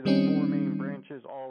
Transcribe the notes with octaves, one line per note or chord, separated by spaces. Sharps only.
D#3 G3 C4 C#4 D#4